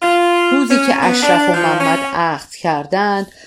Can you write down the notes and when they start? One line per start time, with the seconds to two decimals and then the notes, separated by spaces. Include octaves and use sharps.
0.01 F4
0.69 C#4
1.01 B3
1.22 D4
1.53 F3
1.80 C#4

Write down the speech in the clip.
روزی که اشرف و محمد عقد کردند